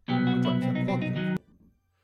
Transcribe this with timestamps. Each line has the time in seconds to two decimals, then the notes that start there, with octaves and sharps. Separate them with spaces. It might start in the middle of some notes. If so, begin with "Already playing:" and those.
0.08 C2 B2 F#3 B3 G4
0.27 F#4
0.45 E4
0.62 C4
0.75 D#4
0.88 C4
1.02 D#4
1.16 D#3 F#3 D#4